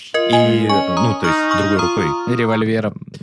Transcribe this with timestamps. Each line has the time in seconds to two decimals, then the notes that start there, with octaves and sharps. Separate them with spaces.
0.14 F4 A#4 D#5
0.33 D#5 G#5
0.69 C#4 G#5 C#6
0.97 A#5 D#6
1.24 D#4 C#6 F6
1.51 C#6 F6
1.79 F4 A#5 D#6